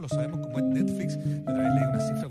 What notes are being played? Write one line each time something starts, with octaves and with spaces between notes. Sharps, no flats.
D3 D#5
D3
C4
G3
D3
D3
C4 E5
E5
F5
C#3
E5
A3
E5